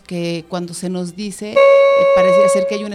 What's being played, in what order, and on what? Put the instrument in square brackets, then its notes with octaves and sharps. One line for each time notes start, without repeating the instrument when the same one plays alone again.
[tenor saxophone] C#5